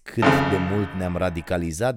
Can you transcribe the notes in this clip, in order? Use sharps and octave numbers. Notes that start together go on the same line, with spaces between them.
G#1 F2 C#3